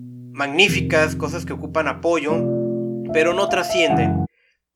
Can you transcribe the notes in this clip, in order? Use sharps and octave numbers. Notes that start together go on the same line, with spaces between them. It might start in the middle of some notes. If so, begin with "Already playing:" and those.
Already playing: B2
F2 C3 D#3
C3 F3 A3 D5
E5
E5
F5
E5
F#2 C#3 E3 G#3 F#5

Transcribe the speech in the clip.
magníficas, cosas que ocupan apoyo, pero no trascienden